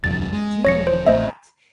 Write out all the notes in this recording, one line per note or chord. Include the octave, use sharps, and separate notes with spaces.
E1 C#2 F#2 A6
G#3
E1 F3 C#5 A#6 C#7
C5
A1 A3 C4 C5 D#5 E5